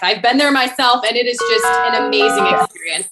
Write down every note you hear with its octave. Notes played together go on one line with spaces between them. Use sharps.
A#4 C#6 F#6
F#5 B5 E6 F#6 G#6
C#4 B4
F5 G5 D#6 F#6
A4 G5 C6 D#6 F6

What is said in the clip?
I've been there myself and it is just an amazing experience.